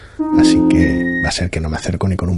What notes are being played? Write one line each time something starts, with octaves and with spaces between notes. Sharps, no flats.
D#4
F2
A#6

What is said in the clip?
Así que va a ser que no me acerco ni con un...